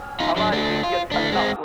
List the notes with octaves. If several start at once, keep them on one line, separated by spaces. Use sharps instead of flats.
D#4 F4
F#3 D4
A3 D4
F4
A3 D4
G#3 C4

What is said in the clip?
हमारी नीयत अल्लाह को